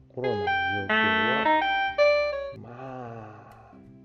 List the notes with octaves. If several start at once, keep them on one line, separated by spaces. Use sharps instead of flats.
G#4
G5
A3
D#4
G5
D5
C#5